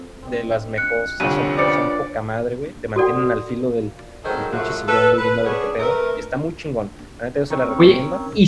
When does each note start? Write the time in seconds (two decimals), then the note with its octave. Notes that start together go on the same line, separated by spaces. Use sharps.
0.22 C4 D#5
0.77 F#6 C#7
1.20 C2 F2 D3 C#4 F4 D#7
1.58 C#4 D4 B4 C5 D5 C#7
2.96 F#4 A4 D5 F#5
4.24 D#3 F#3 G#3 G#4 A4 C5
4.52 F#2 G#3 A3 F4 F#4
4.88 A4 B4
5.19 B4
5.45 B3 C#4 D4 G#4
5.79 A3 A#4 B4
7.50 D#3 C4 C#4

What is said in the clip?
de las mejores, o sea, son, son poca madre, güey. Te mantienen al filo del, del pinche sillón, güey, viendo a ver qué pedo. Y está muy chingón. La neta, yo se la Oye, recomiendo. ¿y